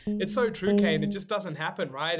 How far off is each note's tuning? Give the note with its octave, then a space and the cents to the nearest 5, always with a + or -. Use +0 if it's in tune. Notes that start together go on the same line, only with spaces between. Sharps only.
G#3 +5
G#3 -35